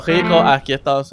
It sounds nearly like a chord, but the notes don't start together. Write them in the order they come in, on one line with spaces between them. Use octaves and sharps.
G3 F3 A#3 A3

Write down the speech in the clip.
Rico, aquí Estados